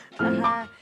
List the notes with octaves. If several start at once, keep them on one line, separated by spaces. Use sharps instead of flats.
A2 F3 A3 C4 F6
D6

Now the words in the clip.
Ajá.